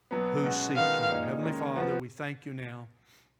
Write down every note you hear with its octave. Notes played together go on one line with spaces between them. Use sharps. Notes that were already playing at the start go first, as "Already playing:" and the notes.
B2 F#3 B3
B2 G#3 C#4 F#4
D#3 G#3 B3 F#4 F5
A#2 G#3 D#4
D#3 G#3 C#4
F3 B3 F#4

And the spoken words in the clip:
who seek you. Heavenly Father, we thank you now